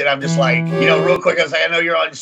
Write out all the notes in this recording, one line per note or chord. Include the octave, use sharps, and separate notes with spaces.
E3
F3 G4 C#5